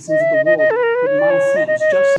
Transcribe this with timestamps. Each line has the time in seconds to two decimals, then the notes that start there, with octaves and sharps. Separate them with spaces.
0.09 D#5
0.21 E5
0.34 D#5
0.45 D#5
0.58 D#5
0.71 A4
0.76 B4
0.83 A#4
0.95 B4
1.07 C#5
1.19 D5
1.30 C#5
1.56 D#5
1.67 D#5
1.80 D#5
1.92 C#5